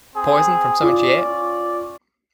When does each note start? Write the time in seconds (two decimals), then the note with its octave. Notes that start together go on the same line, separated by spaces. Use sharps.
0.16 C4 G#4
0.82 C#4 F4 D5